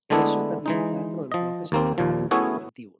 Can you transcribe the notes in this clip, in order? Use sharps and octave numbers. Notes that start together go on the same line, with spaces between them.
D3 G#3 A3 B3 D4 E4
E3 G#3 D#4
F3 D#5
D#2 A#3 C4
D#2 A#2 F3
A3 B3 C#4 E4 F#4 G#4